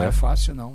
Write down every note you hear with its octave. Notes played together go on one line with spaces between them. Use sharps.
G1